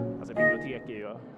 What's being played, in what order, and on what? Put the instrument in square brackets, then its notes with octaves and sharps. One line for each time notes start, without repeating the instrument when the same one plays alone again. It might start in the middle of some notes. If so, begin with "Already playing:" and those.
Already playing: [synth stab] A#2 F#3 C#4
[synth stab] D#3 A#3 F4 G#4 [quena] D#5